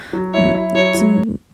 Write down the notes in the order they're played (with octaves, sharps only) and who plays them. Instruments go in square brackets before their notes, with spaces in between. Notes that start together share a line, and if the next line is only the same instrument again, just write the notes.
[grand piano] F#3
[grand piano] E4 [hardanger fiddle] C#5
[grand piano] E4
[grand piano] F#3 [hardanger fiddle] C#5
[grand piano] F#3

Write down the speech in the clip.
嗯，今